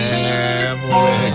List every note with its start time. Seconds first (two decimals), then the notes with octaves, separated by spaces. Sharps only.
0.12 F4 F#5
0.60 C5 G6 B6 F7
0.91 G3 F#5 A#5 F7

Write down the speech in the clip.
É, moleque.